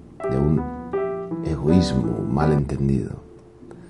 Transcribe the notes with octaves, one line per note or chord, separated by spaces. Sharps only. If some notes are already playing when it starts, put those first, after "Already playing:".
G4 E5
B3
G4 E5
E3
B3 D4 G4
E3
B3 D4 G4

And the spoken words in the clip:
de un egoísmo mal entendido.